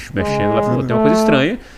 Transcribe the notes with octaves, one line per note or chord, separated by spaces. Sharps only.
G#3
A3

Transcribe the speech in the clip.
mexendo lá falou, uhum. tem uma coisa estranha.